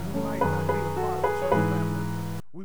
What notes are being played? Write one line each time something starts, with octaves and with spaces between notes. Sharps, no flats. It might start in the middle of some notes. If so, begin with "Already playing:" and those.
Already playing: F#2 C#3 E3
A3 C#4
F#2 D#3 G#4 B4
G#4 B4
F#4 A4
G#4 B4
C#5
G#2 E3 G#4 B4